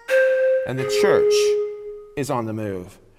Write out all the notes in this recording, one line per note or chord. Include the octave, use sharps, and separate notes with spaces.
C5
G#4